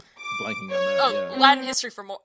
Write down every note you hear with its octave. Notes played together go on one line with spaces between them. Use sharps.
D6
C#5
C4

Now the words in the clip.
blanking on that Oh, yeah Latin history for more.